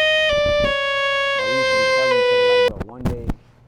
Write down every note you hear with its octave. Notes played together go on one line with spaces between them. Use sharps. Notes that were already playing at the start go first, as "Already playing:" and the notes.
Already playing: D#5
D5
C#5
C5
B4